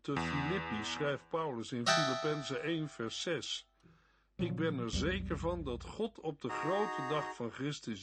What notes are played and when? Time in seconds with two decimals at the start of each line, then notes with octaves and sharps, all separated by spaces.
0.16 E2
1.87 D#5 E5 F#5 G5 A5
4.39 A#2 F3 F#3
4.93 A#1 E2 F#3 G3
6.49 D#4 F#4 G#4 A#5